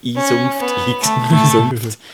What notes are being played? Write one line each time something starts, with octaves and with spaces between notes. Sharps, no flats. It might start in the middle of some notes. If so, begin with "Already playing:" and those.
C#4
B3
A3
A3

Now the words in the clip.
einsumpft. einsumpft.